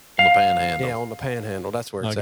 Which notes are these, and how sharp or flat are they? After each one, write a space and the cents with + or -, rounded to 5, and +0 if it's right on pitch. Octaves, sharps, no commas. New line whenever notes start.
F5 +15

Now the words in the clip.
on the Panhandle. Yeah, on the Panhandle. That's where I it's at.